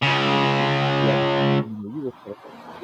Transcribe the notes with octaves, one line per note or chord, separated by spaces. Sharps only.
C#2 C#3